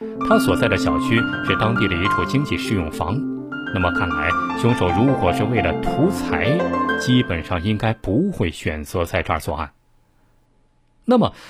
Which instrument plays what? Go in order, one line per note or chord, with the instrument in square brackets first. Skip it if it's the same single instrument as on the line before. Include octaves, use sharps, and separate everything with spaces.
[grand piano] A3
C3
[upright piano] D6
[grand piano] C3 [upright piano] F6
[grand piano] D4
A3
C3
[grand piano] C3 [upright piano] C6
[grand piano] D4
[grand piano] G2 [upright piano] F6
[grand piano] G1 [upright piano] G6
[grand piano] G1 [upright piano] D6
[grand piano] G3
[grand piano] G2 [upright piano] F6
[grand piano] G1
[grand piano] G1 [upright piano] C6
[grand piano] G3
A3
C3
G4
D4
A3
C3
G4
D4
[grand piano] D3 [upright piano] F6
[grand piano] F2 [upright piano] G6
[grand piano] F2 [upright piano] F6
[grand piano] A3 [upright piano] F6
[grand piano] D3 [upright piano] D6
[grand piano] F2
[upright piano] D6
[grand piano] F2
[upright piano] A5
[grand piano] A3
[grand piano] C3 [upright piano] A5
[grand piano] C2 [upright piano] G5
[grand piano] C2
[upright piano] C5
[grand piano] A3
[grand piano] C3 [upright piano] F5
[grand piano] C2
[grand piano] C2 [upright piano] F5
[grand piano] A3
[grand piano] F3 [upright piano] F5
[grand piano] F2
D4
A3
[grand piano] F3 [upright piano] D5
[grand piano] F2 [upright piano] C5
[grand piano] D4 [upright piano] C6
[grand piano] A3 [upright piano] G6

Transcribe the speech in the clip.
他所在的小区是当地的一处经济适用房。那么看来，凶手如果是为了图财，基本上应该不会选择在这儿作案。那么，